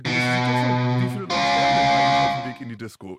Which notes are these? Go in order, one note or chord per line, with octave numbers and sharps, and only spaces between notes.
B2
C#4 F4